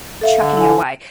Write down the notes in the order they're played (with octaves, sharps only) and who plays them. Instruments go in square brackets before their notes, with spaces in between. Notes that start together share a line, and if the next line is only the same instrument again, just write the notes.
[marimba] A4 E5 F5
[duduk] D3
[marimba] E4 G#5